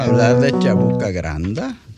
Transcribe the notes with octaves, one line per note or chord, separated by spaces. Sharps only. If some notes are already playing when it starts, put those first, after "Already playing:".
B2
B3
F#3
B2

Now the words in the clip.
hablar de Chabuca Granda